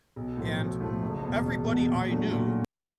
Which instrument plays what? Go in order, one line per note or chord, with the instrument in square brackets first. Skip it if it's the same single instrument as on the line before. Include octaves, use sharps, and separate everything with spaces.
[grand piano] B1
A2 F3 A3
B1
A2 F3 A3
F#1
E2 B2
F#1
E2 B2
A#2
F#3 A3 D4
A#2